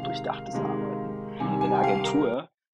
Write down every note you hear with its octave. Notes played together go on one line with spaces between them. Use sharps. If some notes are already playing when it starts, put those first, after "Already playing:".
Already playing: C3 D#3 G#3 F5
C3 D#3 G#3
C3 D#3 G3 G#5
G#5
G5
F5
A#4